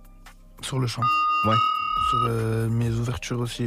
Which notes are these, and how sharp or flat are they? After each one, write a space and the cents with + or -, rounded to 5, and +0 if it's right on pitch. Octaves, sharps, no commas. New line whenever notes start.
D#6 -20
D#6 +30